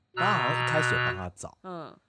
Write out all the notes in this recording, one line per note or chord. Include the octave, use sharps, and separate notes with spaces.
B2 A#5 E6 F#6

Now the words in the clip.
大家好像一开始有帮他找，嗯。